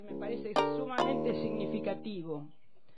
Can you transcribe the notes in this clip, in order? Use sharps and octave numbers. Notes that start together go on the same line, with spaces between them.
C#2
D3 D4 G4 A#4
D#2 F4 F5 B5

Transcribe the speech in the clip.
me parece sumamente significativo.